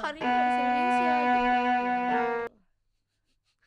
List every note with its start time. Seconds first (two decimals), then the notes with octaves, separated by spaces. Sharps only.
0.20 B3
2.09 A#3